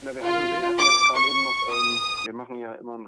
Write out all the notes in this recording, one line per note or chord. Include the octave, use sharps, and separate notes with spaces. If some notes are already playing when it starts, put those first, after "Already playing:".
F4
D6
C#6
D#6